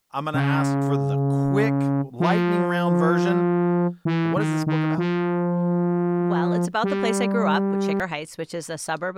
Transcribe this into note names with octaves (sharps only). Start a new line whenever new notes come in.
C#3
F3
E3
D#3
D#3
F3
G3